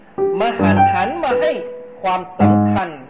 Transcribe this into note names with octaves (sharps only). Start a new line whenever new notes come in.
G4
G2
G5
B4
G#2